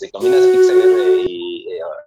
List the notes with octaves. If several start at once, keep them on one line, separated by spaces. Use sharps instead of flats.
F#4